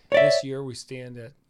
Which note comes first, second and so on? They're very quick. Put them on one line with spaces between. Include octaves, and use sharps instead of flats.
C#5 D5 E5